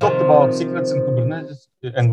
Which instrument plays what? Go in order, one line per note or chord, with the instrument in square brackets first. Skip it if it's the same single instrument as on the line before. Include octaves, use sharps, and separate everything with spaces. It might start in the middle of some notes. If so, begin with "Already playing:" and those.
[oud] C3 D#3 F3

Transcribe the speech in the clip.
talked about secrets in Kubernetes, and